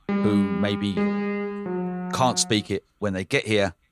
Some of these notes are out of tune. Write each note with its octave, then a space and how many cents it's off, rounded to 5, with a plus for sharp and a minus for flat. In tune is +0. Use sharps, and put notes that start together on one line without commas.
G3 +35
G#3 -40
F#3 -45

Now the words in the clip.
who maybe can't speak it when they get here,